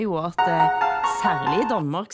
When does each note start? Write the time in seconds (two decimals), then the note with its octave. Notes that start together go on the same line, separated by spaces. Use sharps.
0.38 F#5 A#5
0.60 F#5 A#5
0.81 F5 A5
1.03 A#5 C#6
1.24 F#5 A#5
1.47 A5 C6